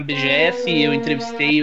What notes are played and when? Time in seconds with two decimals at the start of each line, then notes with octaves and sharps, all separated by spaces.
0.10 C4 C5
0.39 B3 B4
0.67 A#3 A#4